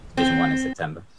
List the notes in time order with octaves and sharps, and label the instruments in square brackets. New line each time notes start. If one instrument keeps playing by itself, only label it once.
[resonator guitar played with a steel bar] C4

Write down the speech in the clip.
Division One in September.